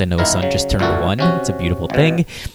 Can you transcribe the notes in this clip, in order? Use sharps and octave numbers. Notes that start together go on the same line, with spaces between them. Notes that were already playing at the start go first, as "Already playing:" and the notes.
G1 D#3 E4 A#4 A#5
C#3 F#3
C#2 A#2 E3 F#4 A4
C3 C#4 F#4
G#1 B2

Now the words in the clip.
I know his son just turned one. It's a beautiful thing.